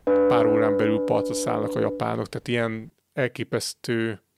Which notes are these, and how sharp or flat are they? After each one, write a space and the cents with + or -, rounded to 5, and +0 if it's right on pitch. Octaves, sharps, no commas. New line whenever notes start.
D4 +0 B4 +10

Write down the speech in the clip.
pár órán belül partra szállnak a japánok, tehát ilyen elképesztő